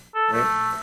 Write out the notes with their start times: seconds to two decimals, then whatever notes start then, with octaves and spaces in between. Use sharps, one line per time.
0.15 A4
0.33 A3